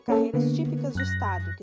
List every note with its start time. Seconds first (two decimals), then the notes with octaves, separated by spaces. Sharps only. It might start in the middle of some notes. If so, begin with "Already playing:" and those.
0.08 A#3 C#4 A4
0.34 D3 A#3 B3
0.95 F#2 F#6 A#6